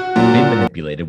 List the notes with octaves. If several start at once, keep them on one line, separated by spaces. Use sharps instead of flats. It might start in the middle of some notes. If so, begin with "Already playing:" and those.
Already playing: F#4
A#2 F#3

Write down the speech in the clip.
been manipulated.